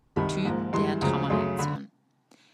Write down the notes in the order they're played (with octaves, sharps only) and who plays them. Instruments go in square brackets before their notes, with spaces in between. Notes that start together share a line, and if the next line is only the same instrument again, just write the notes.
[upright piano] C2 C3 D#3 B5
G#2 F3 A#3
G2 E3 G#3 C6
D2 C#3 F3 G#3 A#5
F#2 C#3 F#3 A3 C6
D3 B5